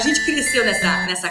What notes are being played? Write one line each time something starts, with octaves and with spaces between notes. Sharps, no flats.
A6
A3 B6
C4 C7
F#3 A6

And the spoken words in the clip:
gente cresceu nessa, nessa